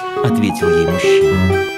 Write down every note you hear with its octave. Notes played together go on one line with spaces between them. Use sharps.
G#4
A#3
G#5
G#4
C#5
G4
F#2
G4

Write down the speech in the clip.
ответил ей мужчина.